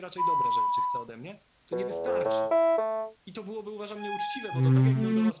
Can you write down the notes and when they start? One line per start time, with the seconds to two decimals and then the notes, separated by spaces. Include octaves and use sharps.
0.19 B5
1.72 B2
1.89 E2
2.06 F2
2.25 A2
2.51 E4
2.78 A3
3.95 G#5
4.51 C3
4.93 A3